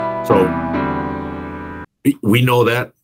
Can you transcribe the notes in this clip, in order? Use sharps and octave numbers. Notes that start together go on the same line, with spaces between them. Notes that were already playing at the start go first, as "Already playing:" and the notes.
Already playing: B2 G3 B3 E4
E2 C3 E3 G3 B3
E2 D3 G3 C4 F#4